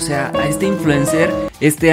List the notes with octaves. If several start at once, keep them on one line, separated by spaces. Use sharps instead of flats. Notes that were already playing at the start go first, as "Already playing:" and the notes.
Already playing: E3
D5
G#2 C#5
C5
E3
C5
D#5
D5
G#2 C#5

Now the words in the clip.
sea, a este influencer este